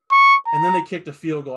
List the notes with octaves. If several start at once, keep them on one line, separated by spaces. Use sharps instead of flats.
C#6
A#5